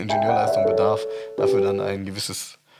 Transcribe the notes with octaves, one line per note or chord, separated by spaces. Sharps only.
E5 G5
D5 F#5
C#5 E5
A4 C#5
G4 B4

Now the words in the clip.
Ingenieurleistung bedarf, dafür dann ein gewisses